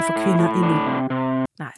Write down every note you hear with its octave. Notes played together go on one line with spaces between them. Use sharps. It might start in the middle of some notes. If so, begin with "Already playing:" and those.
Already playing: E4
A2
A2
D4
C3
C3